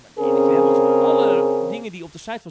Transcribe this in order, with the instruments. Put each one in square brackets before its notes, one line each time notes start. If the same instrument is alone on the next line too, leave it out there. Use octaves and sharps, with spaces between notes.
[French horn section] C#3 C4 C#4 G#4 A#4